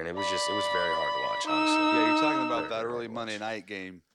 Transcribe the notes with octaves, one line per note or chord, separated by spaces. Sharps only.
D5 B5
D#4 E6